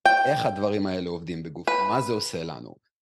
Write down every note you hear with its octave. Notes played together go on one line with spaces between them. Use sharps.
G5
B4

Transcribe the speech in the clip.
איך הדברים האלה עובדים בגוף, מה זה עושה לנו,